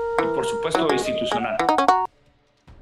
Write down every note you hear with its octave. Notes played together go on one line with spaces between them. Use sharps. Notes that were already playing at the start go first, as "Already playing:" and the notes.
Already playing: A#4
E3
F#3 E4
G#3 F#4
D#5
G#3 G#5
F#5
E5
E3 F#5
D#4
C#4
F#4 A#5